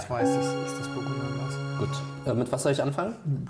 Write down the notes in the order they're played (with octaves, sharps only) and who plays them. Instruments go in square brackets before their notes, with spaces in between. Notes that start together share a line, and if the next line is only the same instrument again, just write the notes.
[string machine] C#3 C#6 F6 [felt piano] C#4 B4 G5